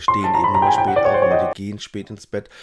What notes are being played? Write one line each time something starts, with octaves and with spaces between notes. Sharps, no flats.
C6
A5
A#5
B5
A#5
G5
G#5
G5
F#5
D5
C#5
C5
C#5
D#5